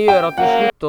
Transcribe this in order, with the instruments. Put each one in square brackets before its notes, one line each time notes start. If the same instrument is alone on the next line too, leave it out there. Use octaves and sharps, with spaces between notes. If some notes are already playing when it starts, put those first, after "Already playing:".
[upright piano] G5
[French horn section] F#2 C#3 F#3 A#3 [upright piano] F#5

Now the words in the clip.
gjør at du slutter